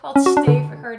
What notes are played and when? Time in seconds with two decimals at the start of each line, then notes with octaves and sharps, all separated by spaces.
0.16 C#4
0.26 F#4
0.37 D4
0.47 D3